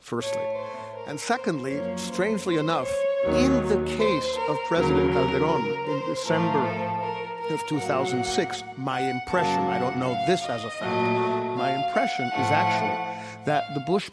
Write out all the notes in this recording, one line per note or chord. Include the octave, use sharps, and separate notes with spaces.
A2 A3 C#5
C5
A#4
C5
F#2 F3 A#3 C#5
C5
C5
C#5
D#2 D#3 F#3
C5
A#4
D#2 C#3 F#3 A#4
A#4
A#4
C5
A2 F3 A3 A#4
A4
A#4
A#4
A2 F#3 A#3 F#5
F#5
F#2 C#3 F#3 A#3 A5
F#5
F5
D#5
A#2 F#3 A3
F5
F#5
A2 F3 A3
F5